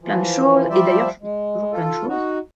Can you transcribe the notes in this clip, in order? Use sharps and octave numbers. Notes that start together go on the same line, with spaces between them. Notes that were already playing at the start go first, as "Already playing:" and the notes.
E3 F3
F3 G3 C5 D5 E5
G#3
F4 A4
D#4 F#4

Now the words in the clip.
plein de choses. Et d'ailleurs, je fais toujours plein de choses